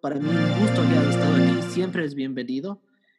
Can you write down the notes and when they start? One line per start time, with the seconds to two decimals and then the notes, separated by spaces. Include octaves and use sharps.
0.18 A#2 F3 C4 D5 F5 A6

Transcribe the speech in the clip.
Para mí un gusto que hayas estado aquí. Siempre es bienvenido.